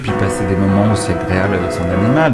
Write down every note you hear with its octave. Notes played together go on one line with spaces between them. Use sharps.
G#1 G#2 F#3 B3 F#4
G#1 G#2 F#3 B3 F#4
E4
F#4
E4
G#1 G#2 F#3 B3 F#4
G#4
E5
E5
G#1 G#2 F#3 B3 C#5
E5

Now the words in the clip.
puis passer des moments aussi agréables avec son animal.